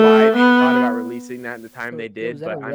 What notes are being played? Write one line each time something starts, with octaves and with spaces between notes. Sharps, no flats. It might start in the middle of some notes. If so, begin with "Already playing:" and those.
Already playing: A3
B3